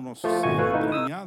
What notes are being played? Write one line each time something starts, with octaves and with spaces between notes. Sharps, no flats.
F3 A3 F4
G#1 B2 F#4 G#5 C#6
A3 E4 B4 F5
D#4
D#6 E6